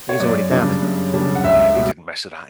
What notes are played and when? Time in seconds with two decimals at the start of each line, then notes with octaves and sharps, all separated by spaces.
0.09 C#5
0.20 F#2 D5
0.51 C#3 G3 D4
0.82 F#2
1.14 C#3 G3 D4
1.35 F#5
1.44 C#2 E5
1.75 B2 G3